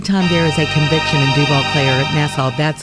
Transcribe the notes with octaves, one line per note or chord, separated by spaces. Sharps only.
G1 D#5 G5 A#5 D#6 E6